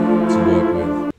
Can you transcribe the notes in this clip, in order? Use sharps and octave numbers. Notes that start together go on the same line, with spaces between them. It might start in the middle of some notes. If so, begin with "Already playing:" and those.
Already playing: F3 A3 D4
E4
D4